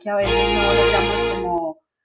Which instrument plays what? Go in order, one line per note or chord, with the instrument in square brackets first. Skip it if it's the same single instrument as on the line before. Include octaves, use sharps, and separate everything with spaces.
[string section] A1 F4 G#4 A#4